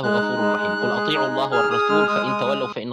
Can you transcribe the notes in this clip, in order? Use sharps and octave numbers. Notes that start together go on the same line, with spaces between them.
G#3 F#6
D#4
G#3
G#3
G#3
G#4
D#4
G#4
G#4 F6
G#4 D#6
G#3 F6
G#3 D#6
G#3 D#6
G#3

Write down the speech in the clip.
غفور رحيم. قل أطيعوا الله والرسول فإن تولوا فإن